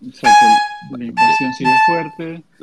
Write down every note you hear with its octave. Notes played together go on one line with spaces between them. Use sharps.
G#5
A5
A5